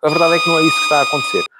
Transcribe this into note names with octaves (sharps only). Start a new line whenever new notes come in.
D#6